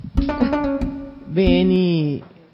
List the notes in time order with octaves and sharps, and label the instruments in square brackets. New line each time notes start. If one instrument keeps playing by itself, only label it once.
[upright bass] C#4
D4
C#4
D4
C#4
C#4
C4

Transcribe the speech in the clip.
Beni